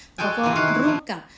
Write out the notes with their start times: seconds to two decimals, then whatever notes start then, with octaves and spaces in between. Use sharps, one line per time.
0.18 G#3 F#4 A4 G5 G#5
0.44 C3 E3 C4
0.55 D#3 F#4 F5
0.68 E4
0.84 F3 B3